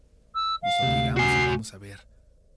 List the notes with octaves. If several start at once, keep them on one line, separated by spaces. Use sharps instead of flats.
E6
F5
D2 C3
F#4 G#5 C7